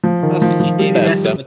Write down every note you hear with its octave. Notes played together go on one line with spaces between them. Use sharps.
F3
D#3
F3
F3
G3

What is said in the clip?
Az, én, persze.